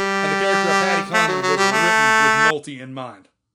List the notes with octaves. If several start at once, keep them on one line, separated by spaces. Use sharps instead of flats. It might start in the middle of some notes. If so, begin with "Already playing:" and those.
Already playing: G3
A3
F#3
F#3
G3
A3